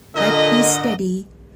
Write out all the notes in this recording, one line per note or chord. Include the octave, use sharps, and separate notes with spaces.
A#2 D3 D#5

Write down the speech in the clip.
but be steady.